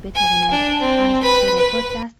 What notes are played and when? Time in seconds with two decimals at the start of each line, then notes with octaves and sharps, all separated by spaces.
0.15 G#5
0.51 D4
0.81 C4
1.22 B4 B5
1.58 B4